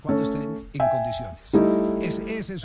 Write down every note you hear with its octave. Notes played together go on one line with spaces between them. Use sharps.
A3 C#4 A4
E5 G5 G#5
G3 A3 D#4 E4